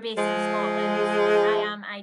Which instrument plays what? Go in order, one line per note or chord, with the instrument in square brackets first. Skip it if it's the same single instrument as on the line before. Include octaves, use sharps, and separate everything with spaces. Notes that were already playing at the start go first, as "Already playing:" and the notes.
[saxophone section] F3 G#3